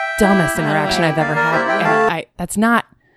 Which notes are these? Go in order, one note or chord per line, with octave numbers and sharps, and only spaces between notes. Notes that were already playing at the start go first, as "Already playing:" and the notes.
Already playing: E5 G5
E4 G4
A#3
E4 G4
A#3 D5 F5
A#4 D5
E4 G4 C5 E5
E5 G5
A3 F5 A5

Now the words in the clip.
dumbest interaction I- I've ever had." Yeah. And I that's not